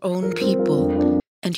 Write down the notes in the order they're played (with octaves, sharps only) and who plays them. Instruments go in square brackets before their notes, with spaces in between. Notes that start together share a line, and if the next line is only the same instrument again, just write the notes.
[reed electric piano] F3 [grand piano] A#4
[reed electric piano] F3
[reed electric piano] G3 [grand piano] C4
[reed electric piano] F4 [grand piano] A#4
[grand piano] F2 [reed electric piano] D4
[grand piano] F3 [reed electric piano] D4
[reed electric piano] C4